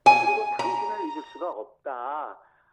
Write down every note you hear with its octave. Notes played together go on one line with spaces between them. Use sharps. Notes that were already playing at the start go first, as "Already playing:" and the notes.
G#5
A#5